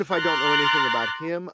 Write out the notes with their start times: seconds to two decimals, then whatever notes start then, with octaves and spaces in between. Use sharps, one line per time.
0.14 A#5 C6 D6 F6 F#6 A6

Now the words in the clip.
if I don't know anything about him,